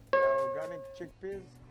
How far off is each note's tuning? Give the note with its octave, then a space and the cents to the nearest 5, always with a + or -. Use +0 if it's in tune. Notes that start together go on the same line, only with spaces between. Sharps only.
C#5 -40